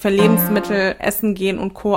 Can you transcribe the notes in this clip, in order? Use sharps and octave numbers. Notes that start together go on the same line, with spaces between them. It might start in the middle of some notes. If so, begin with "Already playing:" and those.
F3 C#4 D4 C5